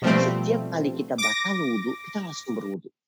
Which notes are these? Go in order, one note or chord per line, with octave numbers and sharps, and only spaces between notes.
B2 F3 G3 A3 C4
D6 A#6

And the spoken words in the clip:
Setiap kali kita batal wudhu, kita langsung berwudhu.